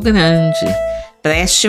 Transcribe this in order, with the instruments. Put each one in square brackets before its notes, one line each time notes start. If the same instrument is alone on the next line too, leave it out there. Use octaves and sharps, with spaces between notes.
[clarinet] E5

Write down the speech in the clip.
grande. Preste